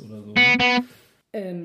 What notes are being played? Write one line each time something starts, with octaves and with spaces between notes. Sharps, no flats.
B3
B3